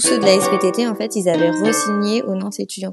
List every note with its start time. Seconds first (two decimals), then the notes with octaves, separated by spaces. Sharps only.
0.04 E4 B4 C#5 D5
0.23 F#3 D4
0.42 G3 F#4 C#5 D6
1.34 D#4 C5
1.64 D4 A4 C5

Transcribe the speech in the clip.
ceux de la SPTT, en fait, ils avaient re-signé au Nantes Étudiant